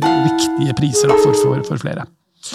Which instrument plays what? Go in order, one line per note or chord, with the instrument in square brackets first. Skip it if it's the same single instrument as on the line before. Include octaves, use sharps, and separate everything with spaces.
[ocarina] E4 [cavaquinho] F5 F#5 A5
[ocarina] G#4
[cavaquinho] D#4 A4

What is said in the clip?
riktige priser da, for, for, for, flere.